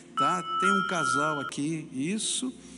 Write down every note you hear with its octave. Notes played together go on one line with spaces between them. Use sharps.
E6
F6